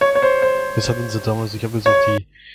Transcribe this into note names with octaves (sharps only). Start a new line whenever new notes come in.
C#5
C#5
C5
C5
C#5